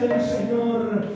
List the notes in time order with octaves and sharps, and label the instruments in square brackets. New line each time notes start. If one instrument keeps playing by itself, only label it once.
[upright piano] C#3 A3 [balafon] D#5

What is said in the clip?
del Señor.